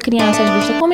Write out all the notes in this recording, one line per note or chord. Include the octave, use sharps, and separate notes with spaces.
G#3 D4
A3
B3
A3